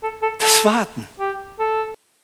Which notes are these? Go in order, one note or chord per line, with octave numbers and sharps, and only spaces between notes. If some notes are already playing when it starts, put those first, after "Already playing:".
A4
A4
A4
G4
A4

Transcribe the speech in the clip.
Das Warten.